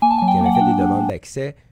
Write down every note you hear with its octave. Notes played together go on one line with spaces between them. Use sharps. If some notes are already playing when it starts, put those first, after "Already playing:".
A#3 G#5
A5
G#5
F#3
G5
A#3 F#5
G5
D4
D4